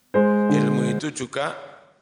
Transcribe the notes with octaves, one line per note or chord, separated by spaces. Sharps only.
G#3 C5
D3